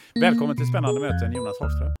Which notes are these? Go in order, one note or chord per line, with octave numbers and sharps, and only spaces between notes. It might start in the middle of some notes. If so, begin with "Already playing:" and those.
A#3
B2
G#4
F2
B4
D2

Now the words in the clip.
Välkommen till Spännande möten Jonas Hagström.